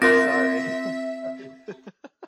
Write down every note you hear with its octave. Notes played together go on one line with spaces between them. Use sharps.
C4 F4 A#4 E5 C6 A#6